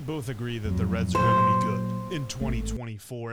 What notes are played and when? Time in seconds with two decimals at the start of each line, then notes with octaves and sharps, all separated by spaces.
0.65 F2 A2 F#3
1.15 A#2 F#3 C5
2.41 G#1 A3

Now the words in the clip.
both agree that the Reds are going to be good in 2024.